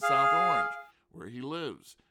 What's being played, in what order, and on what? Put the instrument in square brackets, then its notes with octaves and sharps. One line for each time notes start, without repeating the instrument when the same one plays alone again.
[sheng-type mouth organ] G#4 F5